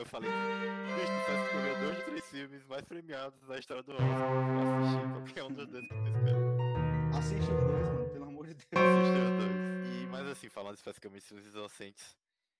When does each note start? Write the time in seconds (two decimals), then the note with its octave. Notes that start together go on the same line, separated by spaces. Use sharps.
0.21 G3 A#4
0.84 C5 E5
3.99 C3
5.77 D#7
5.90 A2
6.14 B2
6.33 F#4
6.59 A#5
6.75 D#2
6.94 B6
7.16 A#4
7.39 E2
7.57 C3
7.72 D2
8.76 F#3 C5 C#6 D7